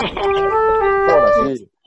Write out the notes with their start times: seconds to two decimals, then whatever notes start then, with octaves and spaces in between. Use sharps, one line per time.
0.21 G4
0.51 A4
0.81 G4
1.12 D5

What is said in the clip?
話もそうだし、